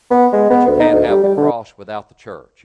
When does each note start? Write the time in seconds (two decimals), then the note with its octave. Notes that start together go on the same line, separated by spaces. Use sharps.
0.11 B3
0.32 G#3
0.50 B3
0.67 D2
0.80 D#4
0.93 D2
1.09 G3
1.24 G3
1.37 D3